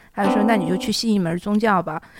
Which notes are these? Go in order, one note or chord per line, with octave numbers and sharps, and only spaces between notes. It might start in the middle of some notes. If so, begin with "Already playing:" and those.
B3 C4 D4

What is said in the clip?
他就说，那你就去信一门宗教吧，